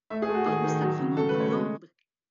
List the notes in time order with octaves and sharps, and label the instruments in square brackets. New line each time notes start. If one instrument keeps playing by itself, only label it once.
[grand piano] A3 E5
G#4
A3
F#4
D#3 G#4
D#3
F#3
C#3
C#3 A4
B4
A3
C#5
G#3